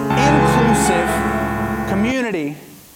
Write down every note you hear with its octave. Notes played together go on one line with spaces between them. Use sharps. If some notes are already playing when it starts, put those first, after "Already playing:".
Already playing: C#3 A3 C6
C#2 A5
G#5
E3 A5
E3 C6
A3 A5
G#5
C#3
F#5
C#2
A2 E5
A2
C#4
A2
A2
A2